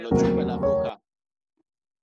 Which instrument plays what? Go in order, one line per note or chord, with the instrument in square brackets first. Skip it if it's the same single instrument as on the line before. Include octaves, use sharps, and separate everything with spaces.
[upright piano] F1 D#2 C#3 F#3 C4 [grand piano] A#4
[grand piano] C#5